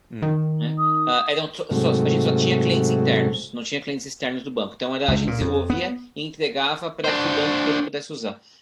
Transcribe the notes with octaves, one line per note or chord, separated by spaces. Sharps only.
D#3
D#6
G#2 C3 F#3 A3
C#2
A#2
F2
B3
D4 C5